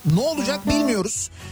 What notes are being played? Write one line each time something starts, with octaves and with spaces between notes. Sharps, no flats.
G3
A3 D4